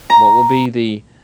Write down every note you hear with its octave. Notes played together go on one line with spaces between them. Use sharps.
A#5